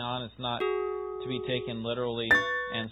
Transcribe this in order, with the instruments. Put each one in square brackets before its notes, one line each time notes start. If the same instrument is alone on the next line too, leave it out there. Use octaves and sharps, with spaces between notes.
[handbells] F#4 G#4
[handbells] B4 C#6 [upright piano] A6